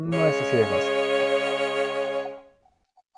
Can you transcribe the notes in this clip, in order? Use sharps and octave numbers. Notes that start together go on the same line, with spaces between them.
C#3 G#3 C#5